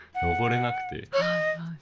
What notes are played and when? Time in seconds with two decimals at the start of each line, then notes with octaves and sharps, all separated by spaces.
0.15 F#5
1.13 C#5
1.21 D#5